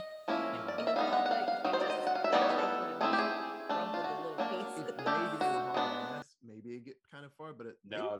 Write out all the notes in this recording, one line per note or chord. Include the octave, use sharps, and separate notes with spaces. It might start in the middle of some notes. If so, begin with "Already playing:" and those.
Already playing: D#5
F3 A#3 C#4 E4
D5
D#5
E5
G3 B3 D#4 F5
F#5
F#5
F5
F5
D#3 F#3
C5
D5
D#5
F#5
F5
E5
E3 G3 B3 D#4 D5
C#5
B4
A4
A3 C4 E4 G#4
G4
G#4
A3 D4
F4
F#4
F#3 A#3 D4
G#4
A3 D4 G4
F#4
G#3 B3 D4